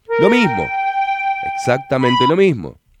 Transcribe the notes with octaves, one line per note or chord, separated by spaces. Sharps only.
A#4
G5
B5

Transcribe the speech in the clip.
Lo mismo, exactamente lo mismo.